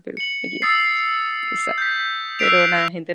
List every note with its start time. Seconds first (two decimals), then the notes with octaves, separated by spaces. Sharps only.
0.17 C#7 F#7
0.62 D#6 E6 A6 C7
1.78 G6 B6
2.39 E6 F#6 B6 C7 D7 F7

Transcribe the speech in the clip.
Perú. Aquí. Qué sad. Pero nada, gente,